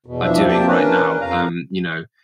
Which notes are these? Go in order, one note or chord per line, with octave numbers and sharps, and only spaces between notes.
E2 B2
E3 F3 D4 E5
C3 A#3 G4 G5 A5
C#4 D4 A#4 B4
F2 F5 A#5